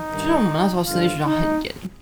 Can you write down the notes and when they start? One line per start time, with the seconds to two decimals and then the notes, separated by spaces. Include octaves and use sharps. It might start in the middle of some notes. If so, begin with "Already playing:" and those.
Already playing: D#4
0.09 G2 D#3
0.86 G2 D3 F3 F4
1.25 D#4